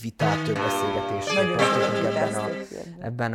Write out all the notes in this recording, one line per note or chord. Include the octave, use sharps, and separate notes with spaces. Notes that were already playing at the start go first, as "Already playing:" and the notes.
D#3
G2 A#2
G#4 D5
G3 C4